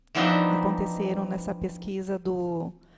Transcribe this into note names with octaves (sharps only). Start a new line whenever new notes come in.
E3 F3 B3 C4 D4 D#4